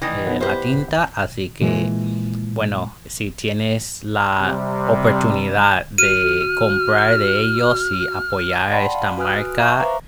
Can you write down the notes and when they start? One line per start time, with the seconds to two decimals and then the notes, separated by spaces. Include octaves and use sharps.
0.02 D#3 E3 A#6
0.26 B2 B3 D#4
0.41 B3 E4 G4 B4 C5
1.61 A#2 E3 G#3
4.39 C3 G3
5.98 F#4 F6 D#7
8.71 D5 F#5 G5 A5 B5 C6
8.95 F5
9.18 F#4 B4 G#5 D#6 F6 F#6
9.58 E5 A#5 C#6
9.80 B4 C5 E5 F5 A#5 D6